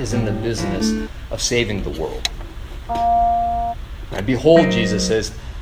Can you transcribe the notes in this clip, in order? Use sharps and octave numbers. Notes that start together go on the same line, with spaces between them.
A2 G3
E3 F3 D#4
A3 D4
A#3
F#3 A#4 C5 D#5